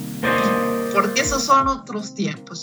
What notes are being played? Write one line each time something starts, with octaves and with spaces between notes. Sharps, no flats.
A#3 C5 D5 D#5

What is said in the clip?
pues porque esos son otros tiempos.